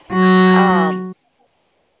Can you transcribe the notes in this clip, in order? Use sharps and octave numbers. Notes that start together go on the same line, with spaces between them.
F#3 F#4